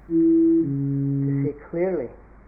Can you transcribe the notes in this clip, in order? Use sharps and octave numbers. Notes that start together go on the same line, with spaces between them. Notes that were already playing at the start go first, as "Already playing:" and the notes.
E3
C#3